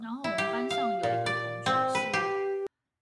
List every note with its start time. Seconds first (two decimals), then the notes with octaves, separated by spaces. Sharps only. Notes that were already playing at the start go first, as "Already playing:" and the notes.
0.24 E4
0.38 G4
0.71 F5
1.03 A#2
1.26 D5
1.66 C4
1.95 B4
2.13 G4